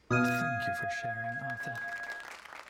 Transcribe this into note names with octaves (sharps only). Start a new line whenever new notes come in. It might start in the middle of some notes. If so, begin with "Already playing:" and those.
B2 F5 D#6 F6 G#6 D#7